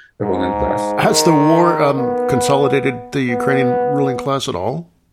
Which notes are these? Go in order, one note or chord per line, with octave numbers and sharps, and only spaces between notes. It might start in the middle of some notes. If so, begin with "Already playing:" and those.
G#2
D#3
B3
B3